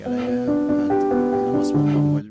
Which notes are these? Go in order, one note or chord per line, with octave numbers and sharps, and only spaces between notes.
B3
B3
D4
D4
G4
B3
G4
D4
D3
D3